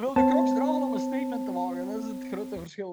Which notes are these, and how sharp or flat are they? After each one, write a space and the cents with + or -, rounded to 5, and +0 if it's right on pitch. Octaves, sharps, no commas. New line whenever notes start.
C4 -35 C5 +45 A5 +0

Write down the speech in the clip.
wil de Crocs dragen om een statement te maken? Dat is het grote verschil